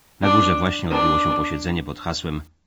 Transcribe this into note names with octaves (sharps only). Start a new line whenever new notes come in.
D4
D4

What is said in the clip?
Na górze właśnie odbyło się posiedzenie pod hasłem